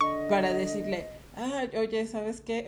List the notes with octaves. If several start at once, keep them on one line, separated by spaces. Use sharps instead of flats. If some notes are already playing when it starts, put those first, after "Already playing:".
D3 D#5 C#6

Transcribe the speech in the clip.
para decirle, ah, oye, ¿sabes qué?